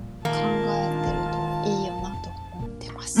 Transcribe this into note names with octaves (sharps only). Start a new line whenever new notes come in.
D#3 G#3 A#3 F4 A5